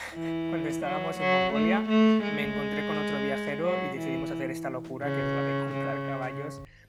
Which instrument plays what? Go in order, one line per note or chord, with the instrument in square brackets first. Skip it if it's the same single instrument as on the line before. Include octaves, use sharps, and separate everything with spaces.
[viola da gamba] E3
F#3
F#3
A3
A3
G#3
F#3
E3
C#3
C#3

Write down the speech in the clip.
cuando estábamos en Mongolia me encontré con otro viajero y decidimos hacer esta locura que es la de comprar caballos